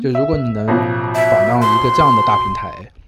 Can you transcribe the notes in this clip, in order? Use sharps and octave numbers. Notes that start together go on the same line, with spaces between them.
E5
A1 B2 F3
E5
C6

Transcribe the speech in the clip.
就如果你能绑到一个这样的大平台，